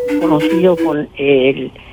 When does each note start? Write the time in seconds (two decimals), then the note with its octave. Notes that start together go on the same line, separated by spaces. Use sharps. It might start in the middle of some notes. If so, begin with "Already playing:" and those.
Already playing: B4
0.09 D4
0.21 D#4
0.40 D#4
0.49 E4
0.78 E4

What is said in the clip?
conocido con el